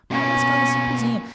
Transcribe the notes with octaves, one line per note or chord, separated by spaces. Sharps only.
B2 A#3 C#4